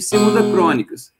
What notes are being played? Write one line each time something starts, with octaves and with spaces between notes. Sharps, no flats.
B2 G#3 D#4 G#4